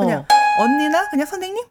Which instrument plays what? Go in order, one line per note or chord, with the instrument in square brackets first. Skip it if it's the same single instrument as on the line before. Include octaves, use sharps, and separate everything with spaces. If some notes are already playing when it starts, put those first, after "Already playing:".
[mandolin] G#5